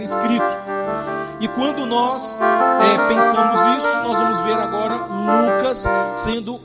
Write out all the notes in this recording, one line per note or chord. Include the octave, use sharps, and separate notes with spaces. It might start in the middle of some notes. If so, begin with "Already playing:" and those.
Already playing: G3
F4 A4
D4
G4
G3
D4 G4
A3 A4
A3 G4
F4
D4
A3
C4
A3
A3
F4 G4
C4 A4
A3 A4
D4 A#4
A#3 G4
A#3 A4
F4 A4
D4
A#4
A#3
F4 A4
F4
A#3
A#3
F4
F4
D4 A4
G3 G4
G3
F4 A#4
D4